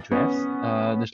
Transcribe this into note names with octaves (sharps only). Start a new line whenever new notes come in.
B3 C#4